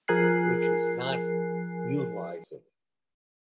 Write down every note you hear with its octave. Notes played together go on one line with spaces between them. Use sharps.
F3 G#4 A#4 G#5 F#6 C7